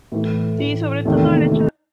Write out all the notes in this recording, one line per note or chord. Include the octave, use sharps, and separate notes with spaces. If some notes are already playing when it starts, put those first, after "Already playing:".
A2 E3 A3
A2 E3
E2 C3 D#3 A3
A#3
A3